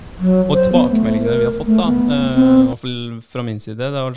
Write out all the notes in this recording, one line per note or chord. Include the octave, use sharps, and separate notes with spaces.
F#3
C5
B3
A3
A#4
A3
B3
C4